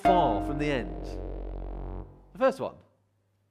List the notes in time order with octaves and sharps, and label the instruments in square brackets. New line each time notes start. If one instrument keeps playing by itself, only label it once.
[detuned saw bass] F#1 [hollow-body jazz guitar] D#4 F5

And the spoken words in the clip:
far from the end? The first one.